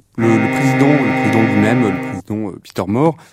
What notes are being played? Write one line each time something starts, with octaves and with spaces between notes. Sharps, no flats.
C3 D#3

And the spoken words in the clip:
le, le président, le président lui-même, le président euh, Peter Moore